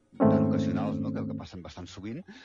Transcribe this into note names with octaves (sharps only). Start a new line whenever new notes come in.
G#2 D#3 A3 C4 C#4